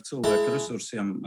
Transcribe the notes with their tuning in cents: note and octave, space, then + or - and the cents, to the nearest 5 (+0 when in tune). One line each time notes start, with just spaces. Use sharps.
G#3 +25 E4 +20 A5 +40